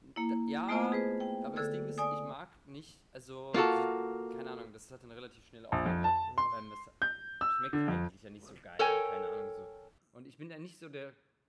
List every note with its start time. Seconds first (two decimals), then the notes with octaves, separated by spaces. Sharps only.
0.16 A#3 E4
0.69 A3 B3 F4 C5 D#5 G#5
0.92 G#4 B4 C5
1.20 G5
1.56 D3 A4 E6 G#6
1.98 D5 G#5 D#6
3.54 A#3 F4 F#4 A4
5.72 A#1
5.86 F2
6.04 A5
6.38 C6
7.02 G6
7.41 E6
7.73 D3
7.88 F2
8.79 A4 A#4 C#5 G5 G#5